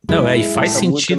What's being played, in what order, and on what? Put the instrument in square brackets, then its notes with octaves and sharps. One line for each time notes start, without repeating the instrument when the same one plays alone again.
[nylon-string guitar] G#3 E4
A2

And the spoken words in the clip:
Não, é, e faz sentido.